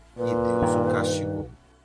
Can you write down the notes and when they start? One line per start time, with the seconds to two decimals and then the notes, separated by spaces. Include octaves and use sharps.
0.18 A#2 B4
0.62 G2 D#3